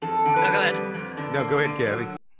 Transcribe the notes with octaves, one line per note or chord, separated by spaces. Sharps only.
F2 A4
D3
B4
G3
F2
F2
D3
A#3
D3
F#3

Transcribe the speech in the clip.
oh, go ahead. No, go ahead, Kathy.